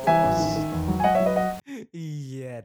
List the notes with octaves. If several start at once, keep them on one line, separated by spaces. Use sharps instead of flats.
E3 E5 G#5
A1
D#3
D#3
E2
F#3
G#5
F#3 D#5 F#5
C#5 E5
F#3
B4 D#5
D#5 F#5